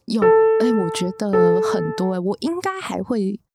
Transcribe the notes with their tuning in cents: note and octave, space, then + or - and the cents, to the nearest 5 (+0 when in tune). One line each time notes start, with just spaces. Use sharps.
A4 +10
A4 -10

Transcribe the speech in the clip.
有，哎、我觉得很多、哎，我应该还会，